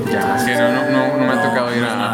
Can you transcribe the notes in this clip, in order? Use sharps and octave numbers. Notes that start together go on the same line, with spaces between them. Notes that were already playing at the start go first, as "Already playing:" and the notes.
G4 A#5
G#6
D4
D3
F#3 C5 G#6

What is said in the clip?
Ya, es que no, no, no, no me ha tocado ir a, nada.